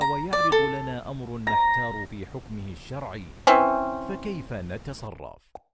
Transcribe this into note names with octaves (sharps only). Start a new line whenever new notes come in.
A#5
D5
A4
A#5
E3 C4 C#4